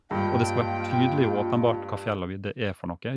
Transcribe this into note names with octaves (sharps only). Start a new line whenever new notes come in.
G2 G#3 A#3 D4 F4 G5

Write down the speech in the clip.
Og det skal være tydelig og åpenbart hva Fjell og vidde er for noe.